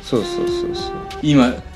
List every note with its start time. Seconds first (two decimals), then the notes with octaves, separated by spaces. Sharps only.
0.20 F4
0.72 G4